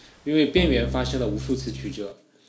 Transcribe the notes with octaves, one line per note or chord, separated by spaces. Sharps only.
C2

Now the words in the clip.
因为边缘发生了无数次曲折。